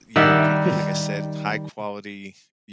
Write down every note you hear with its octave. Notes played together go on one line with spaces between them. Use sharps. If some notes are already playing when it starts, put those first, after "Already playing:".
D#3 G3 E5 F#5